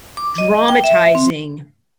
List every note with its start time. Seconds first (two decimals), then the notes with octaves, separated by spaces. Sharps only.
0.17 D6
0.38 D#5
0.68 G5
0.84 E5
1.15 C4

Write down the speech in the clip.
dramatizing